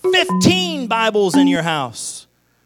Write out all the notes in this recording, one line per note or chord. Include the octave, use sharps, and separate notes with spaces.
F#4
F#3
C#4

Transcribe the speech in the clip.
15 Bibles in your house.